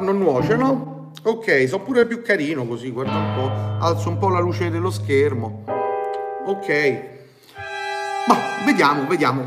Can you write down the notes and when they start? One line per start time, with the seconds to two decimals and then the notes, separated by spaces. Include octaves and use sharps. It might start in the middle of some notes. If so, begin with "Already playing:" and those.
0.40 D#3 D4
3.05 G#2 A4
5.68 G4 G#4 B4 D5 D#5 B5
7.57 G4 E5 G5 G#5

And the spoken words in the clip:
non nuoce, no? Ok, sono pure più carino così, guarda un po', alzo un po' la luce dello schermo. Ok, ma vediamo, vediamo,